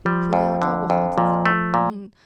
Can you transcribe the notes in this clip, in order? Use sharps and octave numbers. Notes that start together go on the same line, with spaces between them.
F3 G3
F2
D3
F2
A#2 F3
A3
A#2